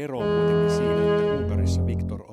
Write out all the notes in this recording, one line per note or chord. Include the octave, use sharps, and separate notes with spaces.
E2 G#3
F1